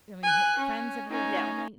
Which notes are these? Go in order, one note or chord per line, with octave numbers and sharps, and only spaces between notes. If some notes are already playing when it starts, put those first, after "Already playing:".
G#5 F#6
C#4
C#4 D#4